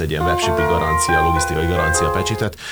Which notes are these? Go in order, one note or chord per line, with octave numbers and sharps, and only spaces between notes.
F4
A3
A#4
C6
G5
B4
C5
G#4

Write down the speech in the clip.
egy ilyen webshipi garancia, logisztikai garancia pecsétet,